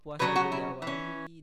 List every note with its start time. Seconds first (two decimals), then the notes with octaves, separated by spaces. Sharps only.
0.19 C#3 F#3 C#4 B4
0.36 F#4
0.52 E4
0.82 E3 C#4